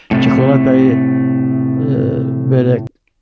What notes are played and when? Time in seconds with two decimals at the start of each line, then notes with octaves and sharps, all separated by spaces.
0.11 A2 C3 A3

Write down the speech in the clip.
çikolatayı e, böyle